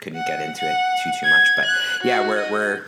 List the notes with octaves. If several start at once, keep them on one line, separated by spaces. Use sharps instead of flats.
F#5
F#5
G#6
F#6
F#4
D#5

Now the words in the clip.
couldn't get into it too too much. But yeah, we're we're